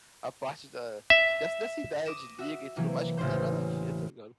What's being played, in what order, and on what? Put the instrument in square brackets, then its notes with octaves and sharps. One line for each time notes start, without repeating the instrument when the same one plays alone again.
[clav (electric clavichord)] E5
[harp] D6 D#6 A#6 E7
F#4 E5
C3 E3 F#3 A#3
E1 A1 C#3 C#4 C5 G6